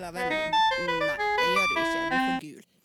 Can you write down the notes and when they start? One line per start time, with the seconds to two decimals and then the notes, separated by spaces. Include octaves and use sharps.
0.17 B3
0.30 D#4
0.53 A5
0.71 C5
0.88 B4
1.00 D5
1.19 G#4
1.38 B4
1.56 D6
1.76 E4
2.10 C4